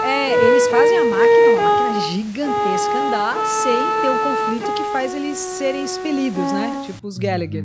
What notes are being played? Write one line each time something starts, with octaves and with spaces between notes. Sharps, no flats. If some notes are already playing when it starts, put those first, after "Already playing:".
Already playing: A4
B4
A#4
A#4
G#4
G#4
A4
G#4
F#4
C#4